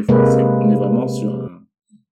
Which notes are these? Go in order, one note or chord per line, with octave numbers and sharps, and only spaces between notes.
C3 G#3 A#3 B4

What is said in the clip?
Enfin c'est on est vraiment sur un